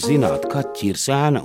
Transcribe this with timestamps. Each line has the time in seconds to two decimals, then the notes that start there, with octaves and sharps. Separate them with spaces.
0.03 A#3 A#4
0.23 G#4 C#5
0.43 F4
0.64 G#4